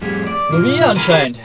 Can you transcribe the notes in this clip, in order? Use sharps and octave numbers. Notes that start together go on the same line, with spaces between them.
F2 A2 G3 G#4
D5
B1 G#2 F4
C#3 A#4 G#5 A#5 B5
E4 G4 G#4 B4 C#5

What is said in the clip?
So wie ihr anscheinend.